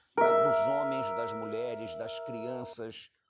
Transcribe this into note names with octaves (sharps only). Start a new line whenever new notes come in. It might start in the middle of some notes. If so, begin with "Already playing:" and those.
A#4 E5